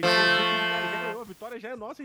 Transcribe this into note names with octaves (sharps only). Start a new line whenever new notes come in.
F3 A3